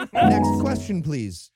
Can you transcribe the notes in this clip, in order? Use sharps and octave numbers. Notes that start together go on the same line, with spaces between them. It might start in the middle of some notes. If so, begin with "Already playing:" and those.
F5
F#2 D#3 G#3 B3 F#5
G#5
A#5